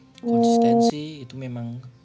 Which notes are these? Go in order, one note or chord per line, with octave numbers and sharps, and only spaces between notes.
A#3